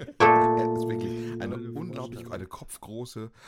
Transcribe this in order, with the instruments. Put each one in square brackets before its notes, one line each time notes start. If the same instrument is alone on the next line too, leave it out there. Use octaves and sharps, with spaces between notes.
[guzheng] A#2 A3 A4